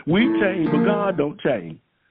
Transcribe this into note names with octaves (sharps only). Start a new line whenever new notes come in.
A2
F3 A#3